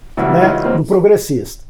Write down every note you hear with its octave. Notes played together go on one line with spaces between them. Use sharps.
C#2 C#3 E3 G3 E4 F#4
D#4 F4
A#3 C4